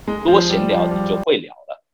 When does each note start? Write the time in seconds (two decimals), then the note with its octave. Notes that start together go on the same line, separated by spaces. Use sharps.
0.08 G#3
0.28 F3
0.50 G3
0.70 F3
0.91 G3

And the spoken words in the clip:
多闲聊，你就会聊了。